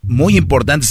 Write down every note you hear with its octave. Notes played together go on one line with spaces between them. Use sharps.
G2
B2
D3
A2
F2